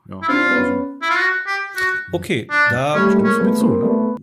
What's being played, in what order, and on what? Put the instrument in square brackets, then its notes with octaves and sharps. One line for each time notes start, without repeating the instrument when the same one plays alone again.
[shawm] E4
[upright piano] C4 D4 [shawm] F4
[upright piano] C4
B3 C#4
[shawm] E4
F4
F#4
G4
F#4
D4
[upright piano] G3 A3 [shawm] C#4
[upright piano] A3
G#3 A#3
[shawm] C#4
[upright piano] A#3
A3 B3
A#3 C4
A3 B3